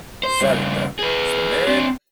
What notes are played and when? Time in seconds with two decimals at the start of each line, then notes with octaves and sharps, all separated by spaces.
0.23 C5
0.41 G2 C#3
0.99 G#4 B4
1.67 C4 D4